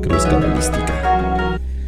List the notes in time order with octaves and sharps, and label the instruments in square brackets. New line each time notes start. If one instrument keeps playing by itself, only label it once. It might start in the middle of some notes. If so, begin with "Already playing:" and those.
Already playing: [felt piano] F#3 G#3
[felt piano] E3 [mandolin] C#5 E5
[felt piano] D#3 [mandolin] B3
[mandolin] D#4 G#4
B3
D#4 G#4
C#4
F#4 A#4
[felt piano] F#3
[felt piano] E3 [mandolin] C#4
[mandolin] F#4 A#4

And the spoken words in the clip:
cruz cabalística.